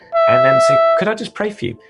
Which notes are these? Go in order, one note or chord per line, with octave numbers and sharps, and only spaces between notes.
E5